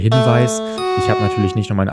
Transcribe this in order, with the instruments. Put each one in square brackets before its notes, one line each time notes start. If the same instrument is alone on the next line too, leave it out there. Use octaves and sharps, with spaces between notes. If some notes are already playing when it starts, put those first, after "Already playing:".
[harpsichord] A3
[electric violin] F#4 [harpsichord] D#6